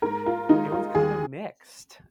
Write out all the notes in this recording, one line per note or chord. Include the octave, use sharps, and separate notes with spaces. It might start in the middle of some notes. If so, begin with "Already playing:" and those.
G#2 A#4
F4
D#3 G#3 D#4
F4
D#2 G#4